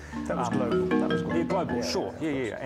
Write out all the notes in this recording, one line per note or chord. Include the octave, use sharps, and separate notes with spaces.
A#3 D4
F3
G#3 B3 D#4
F3 F#4
G#3 B3 D#4 A#4
F3 A#4
B3 D4
F3 D5
B3